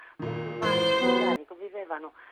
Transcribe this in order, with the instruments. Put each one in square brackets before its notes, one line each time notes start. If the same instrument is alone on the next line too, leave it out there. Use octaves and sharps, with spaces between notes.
[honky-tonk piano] A#2 D#3
[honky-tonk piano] A1 E3 G#3 [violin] C5
[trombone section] F#3 B3 [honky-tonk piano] G4 B5